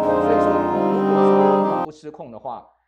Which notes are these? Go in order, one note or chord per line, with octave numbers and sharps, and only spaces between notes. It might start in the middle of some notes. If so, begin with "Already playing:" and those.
Already playing: F2 D3 G#3 D#4
C5
F4
D3 G3 C4 D#4
G4
G#4
F3 C4 D#4 G4